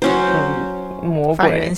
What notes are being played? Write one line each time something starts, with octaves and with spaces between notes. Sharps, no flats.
F#3 C#4 C5